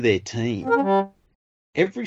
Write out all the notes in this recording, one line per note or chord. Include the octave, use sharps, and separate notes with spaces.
C4
A#4
C#4
G3